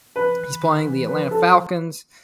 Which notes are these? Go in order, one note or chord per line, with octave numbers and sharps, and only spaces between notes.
F3 B4
E3
D3
E3
F3 B4
A4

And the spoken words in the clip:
He's playing the Atlanta Falcons,